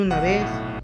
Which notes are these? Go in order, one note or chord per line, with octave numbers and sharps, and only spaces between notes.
B1 F#5
B1
A2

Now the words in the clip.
una vez,